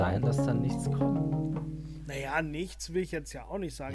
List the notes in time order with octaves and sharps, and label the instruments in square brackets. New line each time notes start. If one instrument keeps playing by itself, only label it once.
[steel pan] C#3
C#4
F3
A#3
C#3
C#4
D#3
D#3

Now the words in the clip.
sein, dass dann nichts kommt. Naja, nichts will ich jetzt ja auch nicht sagen.